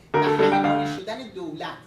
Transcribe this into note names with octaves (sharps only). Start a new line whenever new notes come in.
D2 A#4
A4
D3 G3 A4
G5
D2 F5